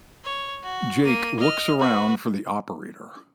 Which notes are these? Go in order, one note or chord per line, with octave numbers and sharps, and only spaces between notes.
C#5
F#4
A#3 D#7
D#5 F6
F#4 B4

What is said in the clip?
Jake looks around for the operator,